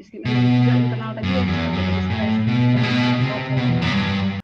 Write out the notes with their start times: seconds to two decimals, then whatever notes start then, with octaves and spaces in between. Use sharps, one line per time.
0.25 B2
1.23 F#2
1.48 E2
1.73 F#2
2.10 A2
2.47 B2
2.76 A2
2.83 B2
3.20 C3
3.57 B2
3.69 E2
3.82 F#2
3.94 G2